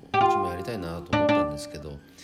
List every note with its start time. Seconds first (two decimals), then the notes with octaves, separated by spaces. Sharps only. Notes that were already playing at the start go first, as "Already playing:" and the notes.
0.14 G4
0.21 F4
1.13 D4
1.29 D4